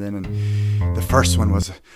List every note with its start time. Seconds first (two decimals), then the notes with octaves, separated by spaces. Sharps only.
0.24 G#2
0.81 F2
1.09 F2